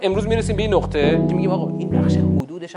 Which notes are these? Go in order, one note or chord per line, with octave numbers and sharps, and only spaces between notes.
G1 F#2 D3 F#3
D#3 F#3 B3 E4 G#4
F#2 D#3 F#3 B3 D4